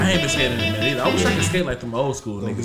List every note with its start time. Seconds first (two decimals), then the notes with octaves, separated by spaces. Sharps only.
0.14 E4
0.28 E4
0.36 D4
0.59 E4
0.82 E4
1.06 C4
1.17 G3
1.27 G3
1.39 E3